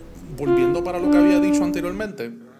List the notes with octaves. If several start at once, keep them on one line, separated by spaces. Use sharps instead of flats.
F4
D4